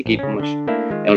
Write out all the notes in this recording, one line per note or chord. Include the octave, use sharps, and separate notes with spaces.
A#1
C#3 C#4
D3 D4
A3 A#3 D4 E4 E5
D#3 G#3 F4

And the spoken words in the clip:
equipa, mas é um